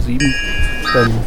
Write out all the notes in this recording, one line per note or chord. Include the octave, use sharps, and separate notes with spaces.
G#6 A#6 D7 D#7 F7 F#7
D#6 E6 G6 G#6 A#6